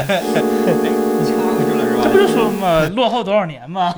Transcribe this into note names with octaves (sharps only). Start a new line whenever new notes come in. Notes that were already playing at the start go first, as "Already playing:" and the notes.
A3 A#3 D4 F#4 G#4